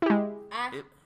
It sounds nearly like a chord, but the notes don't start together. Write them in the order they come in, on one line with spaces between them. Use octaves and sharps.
E4 G4 G#3